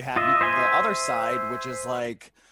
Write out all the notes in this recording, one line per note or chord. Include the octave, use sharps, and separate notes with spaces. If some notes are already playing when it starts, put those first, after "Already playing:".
F4 D#5 E5
C5 E5 G#5 C6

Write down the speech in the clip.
have the other side, which is like,